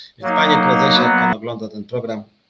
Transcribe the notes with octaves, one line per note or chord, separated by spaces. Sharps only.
F#3 A#3 D#4
F#3 B3 F#4